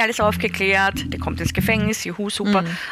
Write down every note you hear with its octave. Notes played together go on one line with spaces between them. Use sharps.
F2
E1 C4 D4
E2 C3 F#3 G#3